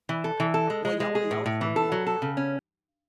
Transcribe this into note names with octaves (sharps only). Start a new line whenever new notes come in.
E3
A4
E3
A4
G#3
G#3
G#3
G#4
A2
A2
E3
A4
F#3
A4
C#3
C#4